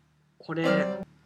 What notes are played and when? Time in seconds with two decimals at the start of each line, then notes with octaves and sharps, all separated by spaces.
0.64 F#3 G3 C4 D5 F6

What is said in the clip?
これ